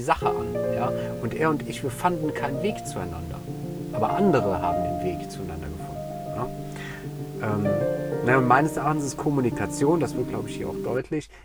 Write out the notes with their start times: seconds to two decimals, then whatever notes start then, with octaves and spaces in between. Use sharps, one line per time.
0.22 F3 G#4
0.37 A#2
0.53 A#2 D5
0.63 A#2 C5
0.84 F3 D5
0.99 A#2
1.15 A#2
1.30 A#2
1.46 A#2
1.61 F3
1.77 A#2
1.92 F3
2.07 F3 C5
2.23 F3 A#4
2.38 A#2 D5
2.54 F3 D#5
2.70 F3 F5
2.85 D3
3.00 D3
3.16 F3
3.31 F3
3.47 D3
3.63 F3
3.78 D3
3.93 F3 D#5
4.09 D3 F5
4.24 D3 F5
4.40 F3 D#5
4.55 F3
4.64 F5
4.71 F3 D#5
4.80 F5
4.87 F3
5.02 D3
5.17 G3
5.33 D3
5.48 G3
5.64 G3
5.79 D3 F5
5.95 G3 D#5
6.10 G3 F5
6.26 D3 D#5
6.41 G3
6.57 D3
6.72 G3
6.88 D3
7.04 D3
7.19 D3
7.34 G3
7.50 D3
7.65 F3 D5
7.81 D3 C5
7.96 D3 C5
8.12 D3 A#4
8.27 D3 D#4
8.43 D3
8.59 D3
8.74 D3
8.90 D3
9.05 D3
9.21 D3
9.36 D3
9.51 F3 D4
9.67 F3
9.83 F3
9.98 D3
10.13 C3 D#4
10.29 G3
10.45 G3
10.59 G3
10.75 G3